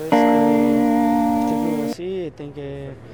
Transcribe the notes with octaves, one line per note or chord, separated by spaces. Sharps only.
A#3 D4